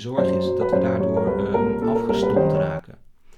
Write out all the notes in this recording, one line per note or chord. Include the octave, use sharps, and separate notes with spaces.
F#2 C5
F#3
B4
F#2 C5
F#2 C#5
A#4
C2 B4
A#2 A#4
A#2 A4
A#4
C2 A#4
B4
D#3 C5
C#5